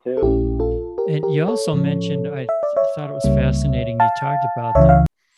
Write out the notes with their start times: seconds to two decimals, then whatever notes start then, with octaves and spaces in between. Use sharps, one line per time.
0.17 A4
0.22 A#1 A#2 A3 C#4 E4 G4
0.60 F4 A4
0.98 G4 A#4
1.23 G4 A#4
1.48 A4 C#5
1.73 A2 F3 C#4
2.49 E5
2.63 D5
2.77 C#5 E5
3.24 C#2 C#3 G3 A#3
4.00 F5 A5
4.75 C#2 C#3 E3 C#5 E5
4.89 F5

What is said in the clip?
to. And you also mentioned, I th- thought it was fascinating. You talked about the